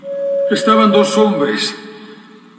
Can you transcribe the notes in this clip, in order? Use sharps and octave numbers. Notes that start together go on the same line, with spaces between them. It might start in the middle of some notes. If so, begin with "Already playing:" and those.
C#5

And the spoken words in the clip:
estaban dos hombres